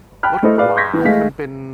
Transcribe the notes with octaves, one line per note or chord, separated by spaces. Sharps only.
G5 A5 B5 F6 F#6
A3 E4 A4 C5 D#5
G#4 B4 D5 F5
C6 C#6 G6 G#6 A#6 B6
E3 B3
G#3 A3 F5 B6